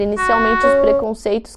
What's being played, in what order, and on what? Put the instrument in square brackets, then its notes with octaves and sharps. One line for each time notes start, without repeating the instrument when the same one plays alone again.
[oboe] F#4
[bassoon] C#4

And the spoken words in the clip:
inicialmente os preconceitos